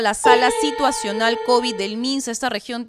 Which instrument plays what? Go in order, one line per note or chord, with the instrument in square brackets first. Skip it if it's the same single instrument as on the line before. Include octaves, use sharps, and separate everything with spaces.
[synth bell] A4 A#4 A5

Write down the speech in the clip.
la sala situacional COVID del MINSA, esta región